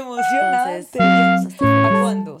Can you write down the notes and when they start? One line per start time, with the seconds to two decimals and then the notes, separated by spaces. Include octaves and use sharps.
0.18 F#5
0.99 F#3 C4 F5
1.61 A2 C#4 C#5
1.91 G3 A4 A5